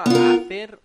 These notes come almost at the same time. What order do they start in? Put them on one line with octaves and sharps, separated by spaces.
B3 F4 A#4